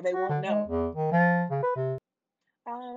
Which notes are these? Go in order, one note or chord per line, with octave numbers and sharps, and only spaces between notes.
F#4
D3
G#3
E2
D#3
F3
C#3
B4
C3